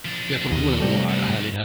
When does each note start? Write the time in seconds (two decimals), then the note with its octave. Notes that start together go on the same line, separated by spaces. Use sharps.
0.05 F3 D4
0.52 D#2 F3 D#5
0.80 C3 G3 A3
1.09 F#2 D3